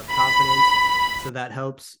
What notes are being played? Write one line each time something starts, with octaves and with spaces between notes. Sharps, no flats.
B5